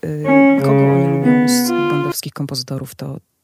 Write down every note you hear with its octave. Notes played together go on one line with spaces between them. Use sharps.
C#4
C#3
B3
F4